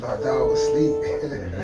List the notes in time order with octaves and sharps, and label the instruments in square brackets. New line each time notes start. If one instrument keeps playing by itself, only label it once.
[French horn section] D3 D#3 A4